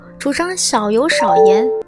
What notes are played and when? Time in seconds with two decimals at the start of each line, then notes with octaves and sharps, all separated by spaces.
1.11 D5
1.20 A#5
1.28 G5
1.36 A4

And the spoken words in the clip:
主张少油少盐，